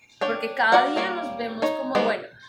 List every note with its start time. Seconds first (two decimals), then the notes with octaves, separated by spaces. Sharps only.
0.21 D4 C#5 G5
0.72 F#4 D5 F5 F#5
0.96 G3 A#3 C#5 F5
1.62 D#4 C#5
1.95 D#3 G3 G#3 B3 C5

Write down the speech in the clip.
Porque cada día nos vemos como, bueno,